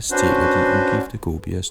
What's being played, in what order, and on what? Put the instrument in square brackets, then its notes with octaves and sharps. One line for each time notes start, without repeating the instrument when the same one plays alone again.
[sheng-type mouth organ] C#4 D4 F#4 B4 C5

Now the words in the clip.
stjæler de ugifte gopiers